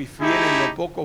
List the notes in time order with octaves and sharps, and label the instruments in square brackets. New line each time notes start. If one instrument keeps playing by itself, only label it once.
[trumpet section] A3 D#4 E4 G4 G#4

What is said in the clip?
y fiel, en lo poco